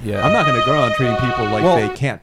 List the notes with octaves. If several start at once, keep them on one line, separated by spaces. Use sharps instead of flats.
D#5
F#4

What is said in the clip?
Yeah. I'm not going to go on treating people like well, they can't.